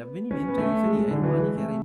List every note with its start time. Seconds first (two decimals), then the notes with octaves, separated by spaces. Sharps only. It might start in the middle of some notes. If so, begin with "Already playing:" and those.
Already playing: B3
0.31 C#4
0.48 B3
0.58 A3
0.84 G#3
0.97 G#3
1.11 D3
1.20 F#3
1.24 E3
1.37 G#3
1.55 A3